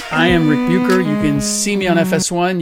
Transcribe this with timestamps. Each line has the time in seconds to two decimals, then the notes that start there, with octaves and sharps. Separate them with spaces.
0.13 B3
0.45 B3
1.07 G#3
1.72 F#3